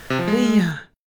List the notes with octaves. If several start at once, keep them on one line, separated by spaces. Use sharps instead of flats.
C3
F3
G#3